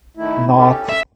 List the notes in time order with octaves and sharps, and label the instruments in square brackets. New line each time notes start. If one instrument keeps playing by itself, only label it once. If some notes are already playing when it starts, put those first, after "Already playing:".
[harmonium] D#3 A3 E4
C#4 G4 A4
[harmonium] A4 [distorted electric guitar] E5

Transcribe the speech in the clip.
not